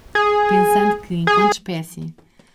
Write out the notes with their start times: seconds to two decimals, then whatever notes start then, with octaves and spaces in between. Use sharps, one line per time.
0.15 G#4
1.27 G#4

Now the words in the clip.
Pensando que, enquanto espécie,